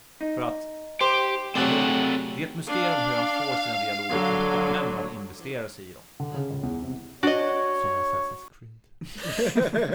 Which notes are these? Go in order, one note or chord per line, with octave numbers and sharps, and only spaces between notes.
D#4
G4 C5
C3 F#3 A3 C4 G#4 A4 D5 F#5
D4 F5
D3 F#3
D3
C#3
C#2
E2
C3
D4 F#4 C#5 D#5